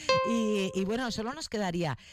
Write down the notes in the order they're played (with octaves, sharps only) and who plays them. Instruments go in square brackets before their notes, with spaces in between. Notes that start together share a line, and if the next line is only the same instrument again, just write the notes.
[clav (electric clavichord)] C5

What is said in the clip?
Y, bueno, solo nos quedaría